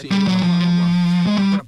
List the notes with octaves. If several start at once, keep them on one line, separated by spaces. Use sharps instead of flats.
G3
F#3
F3
G#3
G3